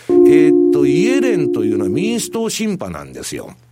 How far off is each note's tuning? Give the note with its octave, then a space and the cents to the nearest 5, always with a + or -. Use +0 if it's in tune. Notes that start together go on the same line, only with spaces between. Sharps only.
D4 -15 F4 +25